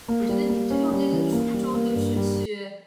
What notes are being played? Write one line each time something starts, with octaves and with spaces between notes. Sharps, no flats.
A#3
G3
A#3
C#4
G3
E3
A#3
G3
A#3
G2
G3